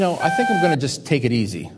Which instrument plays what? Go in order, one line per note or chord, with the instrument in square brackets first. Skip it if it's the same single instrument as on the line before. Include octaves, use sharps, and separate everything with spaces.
[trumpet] G5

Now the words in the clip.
know, I think I'm going to just take it easy.